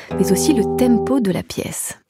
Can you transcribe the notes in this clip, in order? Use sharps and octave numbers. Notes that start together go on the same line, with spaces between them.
E2 G4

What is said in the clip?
mais aussi le tempo de la pièce.